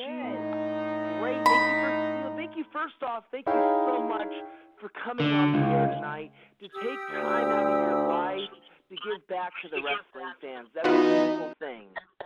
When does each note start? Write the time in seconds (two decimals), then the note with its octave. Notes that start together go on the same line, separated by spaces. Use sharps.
0.22 A2 D#4
1.46 B5
3.46 D#4 E4 G#4 C#5 F5 G5
5.20 D3
5.54 C#2
6.73 G4 D#6 E6
7.11 D2
10.84 E3 B3 D#4 F4 F#4 B4